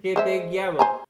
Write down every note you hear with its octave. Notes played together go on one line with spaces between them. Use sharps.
G#3 C5 E5
C5 G#5 A#5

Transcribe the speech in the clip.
que te he guiado.